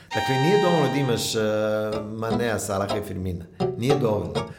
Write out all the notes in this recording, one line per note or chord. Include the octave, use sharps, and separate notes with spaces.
G5 A#5
C#4 D4
G#3 B3 E4
D#4 E4 C5 E5 G5 G#5
C3 F#3
D3 G4 G#4 C#5 D5 G5
A3 C#4 A#4 G#5 C#6 D6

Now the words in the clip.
Dakle, nije dovoljno da imaš Manea, Salaha i Firmina. Nije dovoljno.